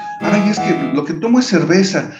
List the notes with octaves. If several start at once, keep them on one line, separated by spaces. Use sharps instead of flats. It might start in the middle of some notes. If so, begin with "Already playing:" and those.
Already playing: G#5
E3 G#3
E3 G#3 F#5